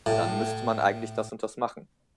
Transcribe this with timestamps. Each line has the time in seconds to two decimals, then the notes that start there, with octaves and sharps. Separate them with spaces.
0.06 A2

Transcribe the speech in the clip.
dann müsste man eigentlich das und das machen.